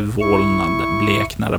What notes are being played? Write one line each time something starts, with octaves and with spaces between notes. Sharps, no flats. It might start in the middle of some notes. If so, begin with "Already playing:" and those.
E4 C#6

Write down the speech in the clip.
vålnad bleknar